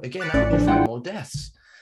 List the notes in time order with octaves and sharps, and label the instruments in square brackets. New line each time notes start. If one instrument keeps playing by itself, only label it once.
[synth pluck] D6 F#6 A6 B6 C#7
A1 A2 A3 C#4 D5
E3 F3 D4
G#3 E4 F4 F#5 G5